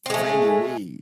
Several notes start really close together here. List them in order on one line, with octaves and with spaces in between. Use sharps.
C4 G#3 A3